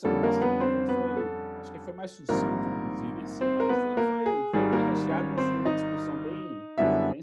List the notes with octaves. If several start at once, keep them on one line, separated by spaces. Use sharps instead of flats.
F2 D3 G3 A#3 C#4 A4
A#3 A#4
B3 B4
C4 C5
B3 B4
A4
A#1 G#2 D#3 G3 A#3 C4 A#4
C4 C5
A#4
B3 B4
A#3 A#4
G#4
G#1 G#2 D#3 G3 G#4
A#3 A#4
C#4 C#5
C4 C5
D#4 D#5
F#2 D3 G3 B3 E4 E5